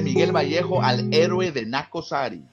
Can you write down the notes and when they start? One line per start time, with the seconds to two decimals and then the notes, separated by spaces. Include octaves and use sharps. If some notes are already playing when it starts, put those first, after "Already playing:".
Already playing: A2 E3 G3 G4
0.16 F#4 G#4
0.75 B2 G#3